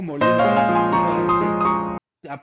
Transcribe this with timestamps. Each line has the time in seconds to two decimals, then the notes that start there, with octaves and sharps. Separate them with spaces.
0.21 A#2 C5 D#5
0.39 C#5 F5
0.44 G#3
0.57 F5 G#5
0.69 F3
0.75 G#5 C6
0.92 F3 A#5 C#6
1.17 F3
1.29 C6 D#6
1.41 G#3
1.61 D#6
1.65 G#3 A#5 C#6